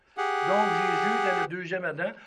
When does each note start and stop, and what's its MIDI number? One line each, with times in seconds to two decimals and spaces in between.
0.18 1.45 67
0.18 1.45 68
0.18 1.45 78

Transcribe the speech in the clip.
Donc Jésus est le deuxième Adam.